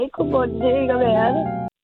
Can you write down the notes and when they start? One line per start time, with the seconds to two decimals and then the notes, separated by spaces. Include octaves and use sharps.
0.18 E1 E2 C3 E3 E5
0.61 F5
0.76 F5
0.89 F#5
1.03 C2 B2 F#3 A3
1.15 G#5
1.25 G5
1.35 G5
1.46 F5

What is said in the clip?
ikke kunnet få den til ikke at være det.